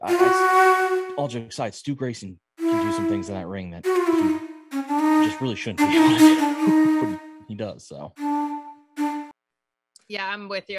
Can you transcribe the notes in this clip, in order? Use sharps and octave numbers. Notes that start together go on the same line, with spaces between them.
F4
F#4
E4
F#4
F4
E4
D#4
C#4
D4
D#4
D4
E4
D#4
D#4
D4
D#4
D4
D4